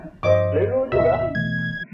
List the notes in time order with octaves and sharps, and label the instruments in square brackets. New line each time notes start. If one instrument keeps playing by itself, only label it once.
[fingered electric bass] G2 F3 [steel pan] C5 D#5 D6
[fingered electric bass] G#1 D#2 B2 [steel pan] D#5 [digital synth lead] E5
[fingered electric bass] B2 E3 A3 [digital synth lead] G#6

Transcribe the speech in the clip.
lalu juga